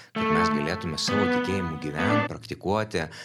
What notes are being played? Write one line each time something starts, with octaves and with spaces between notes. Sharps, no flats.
A3
B3
B3
D4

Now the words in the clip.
kad mes galėtume savo tikėjimu gyventi, praktikuoti